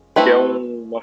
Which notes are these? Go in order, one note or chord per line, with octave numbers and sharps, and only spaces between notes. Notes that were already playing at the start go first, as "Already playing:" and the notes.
A3 C4 E4 B4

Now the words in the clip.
que é um, uma